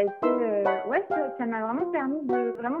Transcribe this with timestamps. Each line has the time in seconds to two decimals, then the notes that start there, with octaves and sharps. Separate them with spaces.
0.07 G5
0.22 D#4 E4 A#4 E5 C6 E6
0.65 C#5 D#5 F#5 A5 B5
1.10 G4 F5 G5 G#5
1.80 F4
2.29 F#4 F#5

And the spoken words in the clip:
été, ouais, ça m'a vraiment permis de vraiment